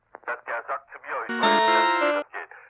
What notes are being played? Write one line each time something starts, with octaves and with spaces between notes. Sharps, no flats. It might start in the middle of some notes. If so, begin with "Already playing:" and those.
A#3 F#4
G#3 A3 D4 F4 A#5
E4 F4 C5
D4